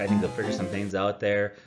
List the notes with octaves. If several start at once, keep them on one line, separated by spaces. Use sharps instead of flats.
A2 G#3 A5
B2 G#5
A3 C4 D#4 F4 G4 A4
F3 E4
A#4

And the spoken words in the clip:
I think they'll figure some things out there.